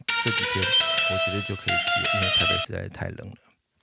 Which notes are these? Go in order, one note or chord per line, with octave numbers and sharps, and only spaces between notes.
A#4
A#4
A#4
B4
C5
E5
E5
F5
F5
E5
D#5
E5